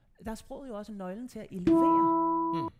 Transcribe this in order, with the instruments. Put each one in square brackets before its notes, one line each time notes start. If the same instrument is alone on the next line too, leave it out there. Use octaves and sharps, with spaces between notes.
[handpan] E4